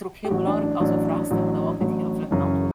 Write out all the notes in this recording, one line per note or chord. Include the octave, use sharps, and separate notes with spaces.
G4
A1 A2 F#3 F#4
D4
D4
A1 A2 F#3 D4
A1 A2 F#3
A1 A2 F#3
F#1 F#2 C#3 E3 C#4
C#4